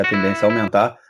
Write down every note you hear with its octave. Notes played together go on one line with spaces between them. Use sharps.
F#4
E4
E4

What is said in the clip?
a tendência é aumentar.